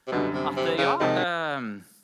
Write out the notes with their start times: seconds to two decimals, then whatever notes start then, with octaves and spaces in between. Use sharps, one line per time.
0.07 C3
0.12 F#2 B2 D3 G3
0.34 C3
0.56 C3
0.78 C#3
1.00 C3 D#3 F3 G#3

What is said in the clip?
At eh, ja, eh,